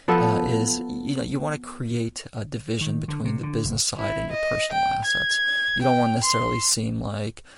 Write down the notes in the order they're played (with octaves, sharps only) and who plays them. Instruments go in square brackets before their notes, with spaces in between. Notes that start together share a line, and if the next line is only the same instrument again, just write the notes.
[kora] F3 B3 A4
[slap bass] D#3
D3
C3
D3
F#1
[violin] E4
D#5
G5
G#6
G5
C6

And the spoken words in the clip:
uh, is, you know, you want to create a division between the business side and your personal assets. You don't want to necessarily seem like